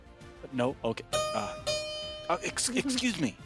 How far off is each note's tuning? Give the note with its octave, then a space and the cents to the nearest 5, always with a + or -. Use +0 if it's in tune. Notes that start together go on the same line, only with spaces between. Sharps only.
D#5 -20
D#5 -30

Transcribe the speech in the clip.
no, okay. Uh, uh ex- excuse me.